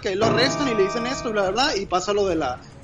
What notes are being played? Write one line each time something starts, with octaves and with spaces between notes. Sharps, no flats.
A#1 D3 E3 D#4 E5 D6